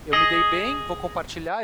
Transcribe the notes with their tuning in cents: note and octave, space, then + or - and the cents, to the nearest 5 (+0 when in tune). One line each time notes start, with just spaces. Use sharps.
G#4 +0 D#5 +0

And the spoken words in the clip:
eu me dei bem, vou compartilhar.